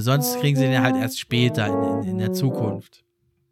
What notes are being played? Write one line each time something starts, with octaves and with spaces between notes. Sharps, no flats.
B3
C4
D#3 A3
F#2 A2 A3 A#3 C#4
F#3
D#3 F3 G3 B3 C4 D4